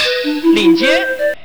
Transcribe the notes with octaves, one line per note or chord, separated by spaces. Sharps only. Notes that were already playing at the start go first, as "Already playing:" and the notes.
B4
D4
E4
E4
C5
D5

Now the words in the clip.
领结？